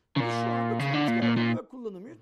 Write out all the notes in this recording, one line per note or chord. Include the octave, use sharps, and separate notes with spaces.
C#3
A#2
C#3
D3
A#2
A#2
A#2